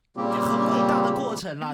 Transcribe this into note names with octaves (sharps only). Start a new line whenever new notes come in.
A#2 C#3 G3 A#3 C4 G4